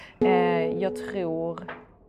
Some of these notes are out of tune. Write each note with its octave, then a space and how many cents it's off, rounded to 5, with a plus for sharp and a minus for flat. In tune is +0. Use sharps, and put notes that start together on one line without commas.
B3 +0 G#4 +40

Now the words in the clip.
Uh, jag tror